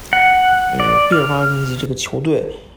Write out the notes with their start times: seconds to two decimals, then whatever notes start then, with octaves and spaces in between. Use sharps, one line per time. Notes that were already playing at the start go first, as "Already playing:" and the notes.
0.13 F#5
0.80 D5
1.12 F6